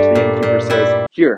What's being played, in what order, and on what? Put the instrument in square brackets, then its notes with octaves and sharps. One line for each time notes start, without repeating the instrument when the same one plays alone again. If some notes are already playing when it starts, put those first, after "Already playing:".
Already playing: [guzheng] G2 G3 A3
A#2
A#2
G3 E4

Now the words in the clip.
to the innkeeper, says, "Here,